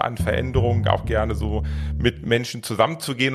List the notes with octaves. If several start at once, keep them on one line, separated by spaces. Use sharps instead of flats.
E2 F3
G1 F#2
D2 A2